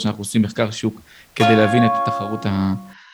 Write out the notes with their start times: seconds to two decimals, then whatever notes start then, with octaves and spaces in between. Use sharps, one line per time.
1.40 C#4 D4 F4 C#5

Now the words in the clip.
שאנחנו עושים מחקר שוק כדי להבין את התחרות, ה,